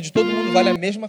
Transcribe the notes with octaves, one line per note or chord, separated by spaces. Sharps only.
A#3 F4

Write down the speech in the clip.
de todo mundo vale a mesma